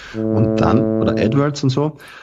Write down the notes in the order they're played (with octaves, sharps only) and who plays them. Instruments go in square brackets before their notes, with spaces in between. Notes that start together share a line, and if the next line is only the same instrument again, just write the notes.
[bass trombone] A2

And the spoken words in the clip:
und dann, oder AdWords und so.